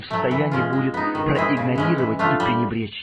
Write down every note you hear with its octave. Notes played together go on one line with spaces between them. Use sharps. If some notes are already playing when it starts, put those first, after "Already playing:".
F#3 A3
E3
G#3 C#4 F4
G#3
B3 D#4
D#3
G#3 C4 E4 G#4
C#3
E3 G#3 C#4
E3
A3 D4 F4
G3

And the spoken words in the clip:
в состоянии будет проигнорировать и пренебречь